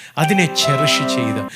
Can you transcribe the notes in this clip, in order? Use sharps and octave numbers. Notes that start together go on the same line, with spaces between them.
G3 C4 G5
E5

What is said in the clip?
അതിനെ ചെറിഷ് ചെയ്ത്